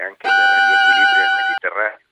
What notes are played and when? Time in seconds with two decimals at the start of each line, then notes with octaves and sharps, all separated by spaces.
0.24 G5 F#6